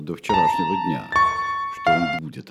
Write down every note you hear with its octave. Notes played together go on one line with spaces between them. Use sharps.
A5 A#5
C#6 A6
F5